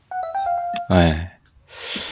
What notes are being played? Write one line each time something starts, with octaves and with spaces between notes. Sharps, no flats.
F#5
E5
G5
F5
F5